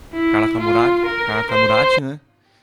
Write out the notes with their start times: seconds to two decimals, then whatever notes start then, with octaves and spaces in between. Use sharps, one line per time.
0.13 E4
0.59 F4
1.05 A#4
1.51 C5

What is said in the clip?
Carla Camurati, Carla Camurati, né?